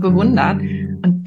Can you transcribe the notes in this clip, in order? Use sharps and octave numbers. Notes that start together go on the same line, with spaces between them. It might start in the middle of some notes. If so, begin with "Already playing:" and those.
F#2 D3 G3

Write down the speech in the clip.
bewundert. Und